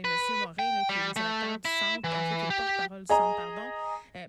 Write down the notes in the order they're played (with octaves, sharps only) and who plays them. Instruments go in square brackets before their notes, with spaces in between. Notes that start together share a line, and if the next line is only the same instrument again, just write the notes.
[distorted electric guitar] B4
G5
G3
A3
E4
E3
G4
[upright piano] G#4 D#5 A#5